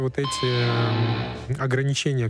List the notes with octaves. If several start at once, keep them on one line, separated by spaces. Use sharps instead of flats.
B1 C6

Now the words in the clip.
вот эти м, ограничения,